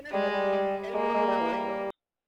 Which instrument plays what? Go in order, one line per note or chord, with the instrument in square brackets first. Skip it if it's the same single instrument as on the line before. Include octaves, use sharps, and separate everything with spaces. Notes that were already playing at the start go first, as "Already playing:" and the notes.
[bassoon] G3 [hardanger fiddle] G#3
[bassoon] G3
[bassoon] G#3 [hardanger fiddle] A#3
[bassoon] G#3
G3
E3
G3